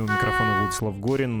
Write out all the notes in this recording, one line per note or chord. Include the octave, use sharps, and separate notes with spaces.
F#4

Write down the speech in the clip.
У микрофона Владислав Горин.